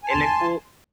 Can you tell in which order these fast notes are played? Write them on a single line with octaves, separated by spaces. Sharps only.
G#5 A5 C6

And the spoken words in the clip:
en ek voel